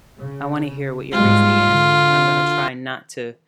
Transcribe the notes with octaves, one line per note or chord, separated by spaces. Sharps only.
C#3
G#2 G3 G#3 F4
D3